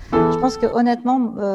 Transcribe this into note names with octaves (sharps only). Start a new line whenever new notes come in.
E3 B3 E4 G#4 A4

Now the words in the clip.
Mm. Je pense que honnêtement,